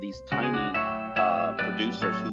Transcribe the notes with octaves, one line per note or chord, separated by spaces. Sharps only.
C#3 G#3 F#4
G#4
D4 F#4
A2 F#3 C#5 E5
A2 F#3 C#5 E5
A2 F#3 B4 D5
A2 F#3 A4 C#5